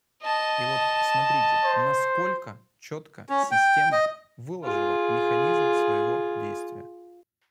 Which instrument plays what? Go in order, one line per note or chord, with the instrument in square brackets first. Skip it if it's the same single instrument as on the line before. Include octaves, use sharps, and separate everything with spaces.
[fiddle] D#5 A5
[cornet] C5
[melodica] C#4
G5
D#5
[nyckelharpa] F4 G#4